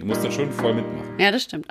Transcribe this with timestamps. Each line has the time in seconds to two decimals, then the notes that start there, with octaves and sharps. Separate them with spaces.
0.10 A#2 G3 A#3 D#4
0.59 A#2 G3 A#3 D#4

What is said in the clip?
Du musst dann schon voll mitmachen. Ja, das stimmt.